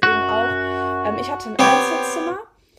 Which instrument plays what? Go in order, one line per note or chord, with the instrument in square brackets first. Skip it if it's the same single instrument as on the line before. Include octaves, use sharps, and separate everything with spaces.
[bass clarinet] F#2 [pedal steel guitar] F#4
[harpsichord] B3 G4 C#5 [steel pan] C4 [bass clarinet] C5